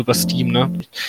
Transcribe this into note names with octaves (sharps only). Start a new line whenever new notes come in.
F2 D3 F3 A3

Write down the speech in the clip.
über Steam. Ne?